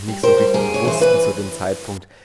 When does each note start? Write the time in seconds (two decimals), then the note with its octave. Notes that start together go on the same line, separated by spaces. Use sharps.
0.08 G3
0.23 G3 A#4 C5
0.38 G3
0.54 G2 G#4 A#4
0.69 G2
0.74 C#5
0.85 E3 C5
0.99 E3 B4